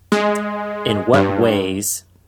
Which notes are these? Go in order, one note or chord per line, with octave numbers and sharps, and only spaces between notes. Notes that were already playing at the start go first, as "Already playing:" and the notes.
G#3
G2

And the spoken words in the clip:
in what ways